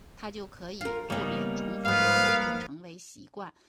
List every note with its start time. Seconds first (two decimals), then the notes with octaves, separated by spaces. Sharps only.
0.81 F4 A#4
1.10 C#3 G3 A#3 B3 D#4
1.85 G#2 F3 B3 F5
2.28 A#4